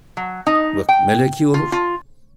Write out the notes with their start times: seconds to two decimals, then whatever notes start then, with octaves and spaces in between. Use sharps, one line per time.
0.17 F#3
0.47 D#4
0.89 G5
1.54 F4
1.72 F4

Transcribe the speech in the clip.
Bak meleki olur.